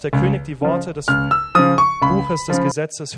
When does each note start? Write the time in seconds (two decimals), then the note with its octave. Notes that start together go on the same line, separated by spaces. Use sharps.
0.13 C#2
0.61 C#3 F3
1.08 C#2 F6
1.31 E6
1.55 C#3 F3 D#6
1.78 C#6
2.02 C#2 B5
2.50 C#3 F3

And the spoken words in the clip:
der König die Worte des Buches des Gesetzes